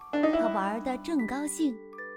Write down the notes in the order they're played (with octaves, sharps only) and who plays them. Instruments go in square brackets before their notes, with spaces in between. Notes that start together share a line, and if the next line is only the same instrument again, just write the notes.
[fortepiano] D4
D#4
E4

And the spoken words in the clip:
他玩的正高兴，